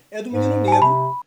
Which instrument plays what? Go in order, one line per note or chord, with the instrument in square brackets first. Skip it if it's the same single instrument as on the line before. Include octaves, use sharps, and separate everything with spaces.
[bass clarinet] G#2
[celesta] G#5 A5
[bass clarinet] C3 [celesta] B5